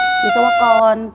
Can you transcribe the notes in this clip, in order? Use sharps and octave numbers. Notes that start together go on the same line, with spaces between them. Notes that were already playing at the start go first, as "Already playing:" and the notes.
Already playing: F#5
F5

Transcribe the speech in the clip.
วิศวกร